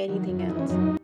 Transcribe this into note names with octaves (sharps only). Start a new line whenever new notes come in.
D#3 F#3
F#2
E4
E3 D#4
C#4
F#2 D#4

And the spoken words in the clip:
anything else